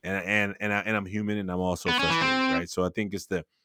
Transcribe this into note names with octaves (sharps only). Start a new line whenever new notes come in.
B3
C#4
E3
C4